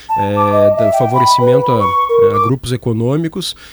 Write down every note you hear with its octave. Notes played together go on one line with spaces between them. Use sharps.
A5
D6
D#5
E5
G5
B5
B4
B5
C#6
A#4
D6